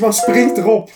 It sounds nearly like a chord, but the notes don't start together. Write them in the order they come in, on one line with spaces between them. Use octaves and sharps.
F5 B4 F4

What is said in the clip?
man springt erop.